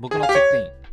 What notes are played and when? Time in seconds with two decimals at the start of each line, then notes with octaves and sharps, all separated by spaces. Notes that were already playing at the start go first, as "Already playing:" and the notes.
0.11 G#4
0.17 G#5
0.23 F5
0.29 G4
0.35 C#5